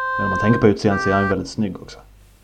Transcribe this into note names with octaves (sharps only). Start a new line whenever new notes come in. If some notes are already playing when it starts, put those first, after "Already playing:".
Already playing: C5
G4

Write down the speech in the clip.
Men om man tänker på utseendet så är han ju väldigt snygg också.